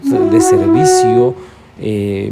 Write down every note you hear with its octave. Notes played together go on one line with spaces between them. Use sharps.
C#4
F#4
E4
F#4
E4
F#4